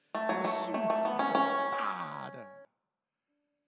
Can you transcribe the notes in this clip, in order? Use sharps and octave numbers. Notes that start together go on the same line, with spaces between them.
A3
F#3
A3
A3
A3
B3
C#4
C#4